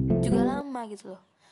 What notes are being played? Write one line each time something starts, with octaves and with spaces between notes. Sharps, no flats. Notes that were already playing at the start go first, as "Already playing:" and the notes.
Already playing: C2 C3
F3 A3
G3 B3